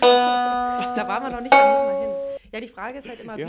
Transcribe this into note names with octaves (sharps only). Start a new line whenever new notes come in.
B3
C#4